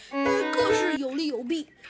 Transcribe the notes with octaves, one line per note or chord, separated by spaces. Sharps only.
C#4
B4
D#4
B4
A4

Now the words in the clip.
呃，各是有利有弊。